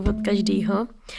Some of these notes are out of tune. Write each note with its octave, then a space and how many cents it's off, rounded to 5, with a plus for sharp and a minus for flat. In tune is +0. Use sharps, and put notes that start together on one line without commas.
A3 -35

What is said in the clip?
od každého.